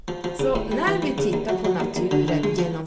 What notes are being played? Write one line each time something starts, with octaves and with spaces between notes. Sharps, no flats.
F3
F3
C#3
A2
G3
E3
G3
C#3
D#2
F#3
F#3
D#2
D#2
D3
D3
G#3
F3